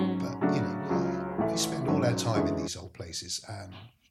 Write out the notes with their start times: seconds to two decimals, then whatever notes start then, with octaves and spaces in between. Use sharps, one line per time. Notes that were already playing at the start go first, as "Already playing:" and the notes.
Already playing: G#2 F#3 C#4
0.41 C#3 F#3 A3 D4 F#4
0.90 C#2 C#3 F#3
1.38 A1 A2 E3 A3
1.87 G#1 G#2 F#3 C#4
2.36 E2 D3 G#3 C#4 E4